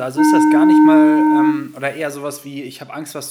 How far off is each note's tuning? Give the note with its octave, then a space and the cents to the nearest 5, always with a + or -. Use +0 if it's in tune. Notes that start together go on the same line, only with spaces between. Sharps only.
D#4 -25